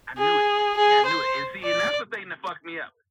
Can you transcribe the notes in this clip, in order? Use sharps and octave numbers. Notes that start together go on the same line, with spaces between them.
G#4
G#4
C5
D5